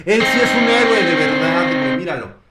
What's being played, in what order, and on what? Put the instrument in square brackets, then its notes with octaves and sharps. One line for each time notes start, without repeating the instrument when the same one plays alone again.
[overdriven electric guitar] C4 D#4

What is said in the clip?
Él sí es un héroe de verdad, güey. Míralo,